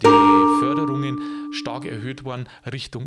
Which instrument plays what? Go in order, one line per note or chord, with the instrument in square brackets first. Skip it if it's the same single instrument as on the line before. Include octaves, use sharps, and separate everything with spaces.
[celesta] D4 D6 [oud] A#4